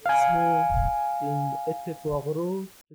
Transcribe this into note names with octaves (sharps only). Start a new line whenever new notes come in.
F5 G#5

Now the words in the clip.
اسم این اتفاق رو که